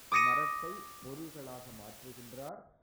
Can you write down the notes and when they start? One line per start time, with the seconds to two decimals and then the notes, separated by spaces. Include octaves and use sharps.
0.12 D6 D#6 A#6 C#7 D#7